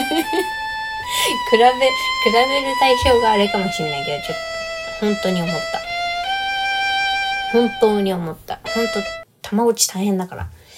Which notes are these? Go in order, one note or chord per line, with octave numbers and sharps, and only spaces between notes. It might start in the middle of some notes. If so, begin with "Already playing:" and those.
Already playing: G5
A5
B5
C6
B5
F5
E5
E5
E5
F5
G5
E5